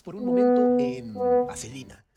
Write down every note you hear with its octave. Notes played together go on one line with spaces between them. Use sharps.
B3
B3